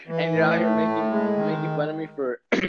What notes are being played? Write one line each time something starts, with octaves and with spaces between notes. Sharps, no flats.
E3
A2
A3
A2
G#3
D#3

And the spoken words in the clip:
And you're out here making making fun of me for